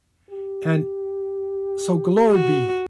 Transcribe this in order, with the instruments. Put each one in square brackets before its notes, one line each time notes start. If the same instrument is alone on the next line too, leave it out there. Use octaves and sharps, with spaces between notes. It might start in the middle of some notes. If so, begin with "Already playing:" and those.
[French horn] G4
[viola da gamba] F#4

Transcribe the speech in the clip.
And so glory be